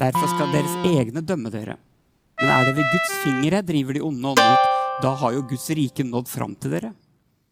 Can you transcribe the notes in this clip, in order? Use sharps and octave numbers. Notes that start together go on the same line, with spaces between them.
F3 B5
E5
E5
G4
C5 D5 G5